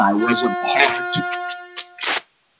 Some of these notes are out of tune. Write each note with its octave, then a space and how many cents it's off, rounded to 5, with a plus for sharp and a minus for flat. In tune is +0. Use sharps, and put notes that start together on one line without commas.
F4 +35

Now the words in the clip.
I was a part